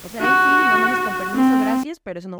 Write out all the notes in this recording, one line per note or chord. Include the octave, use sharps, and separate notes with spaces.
F#4
C4